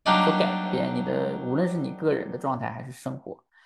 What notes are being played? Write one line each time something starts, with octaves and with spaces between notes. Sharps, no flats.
F#3 G3 A#3 D4 D#4 D5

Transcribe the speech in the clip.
所改变你的，无论是你个人的状态还是生活。